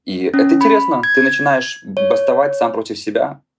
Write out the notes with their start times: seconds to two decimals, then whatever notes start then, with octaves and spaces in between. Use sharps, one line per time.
0.34 C#4
0.61 B5
1.03 G#6
1.97 C#5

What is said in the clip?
И это интересно. Ты начинаешь бастовать сам против себя,